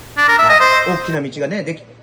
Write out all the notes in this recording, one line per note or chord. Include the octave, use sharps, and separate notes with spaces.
D4
A#4
E5
D#5
C5